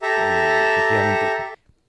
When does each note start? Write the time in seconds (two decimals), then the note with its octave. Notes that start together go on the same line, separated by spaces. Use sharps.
0.02 G4 A4 E5 A#5